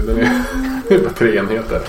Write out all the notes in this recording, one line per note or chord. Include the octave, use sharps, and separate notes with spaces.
B3
C4
A#4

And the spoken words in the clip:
Den är, det är bara tre enheter.